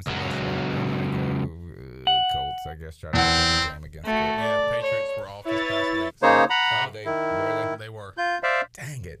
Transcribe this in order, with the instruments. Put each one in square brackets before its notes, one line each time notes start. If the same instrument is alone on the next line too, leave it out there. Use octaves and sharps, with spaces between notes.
[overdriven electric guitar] C#2 F#3
[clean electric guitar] F#5
[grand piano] E2 F#5 [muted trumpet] C4
[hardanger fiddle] A3 F#4
D5
C#5
[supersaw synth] E4 [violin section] B4 C#5 A6
[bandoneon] C#3 A#3 D#4 C5 C#5
F#5 A#5 B5
D#3 E4
F4 G6
C5 D5 E5 F5